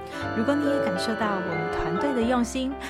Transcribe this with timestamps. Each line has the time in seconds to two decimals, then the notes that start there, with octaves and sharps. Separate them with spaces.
0.12 E3 C#4 E4 D5 F#6
0.63 A4 C#5
1.06 A#2 D#3 A3
1.52 F4 G#4 F#5
1.96 D#4 D#5 E6